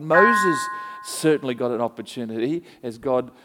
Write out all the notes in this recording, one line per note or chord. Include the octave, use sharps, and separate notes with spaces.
G#5 C6 F#6 G#6 A#6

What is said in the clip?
Moses certainly got an opportunity as God,